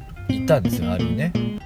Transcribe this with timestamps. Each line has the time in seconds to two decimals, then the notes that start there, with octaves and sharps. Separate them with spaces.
0.29 A2 C4
0.65 A#2 A#3
0.73 B3
0.82 A#3
0.99 A#2 A3
1.35 A#2 G#3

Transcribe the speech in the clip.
いたんですよある意味ね。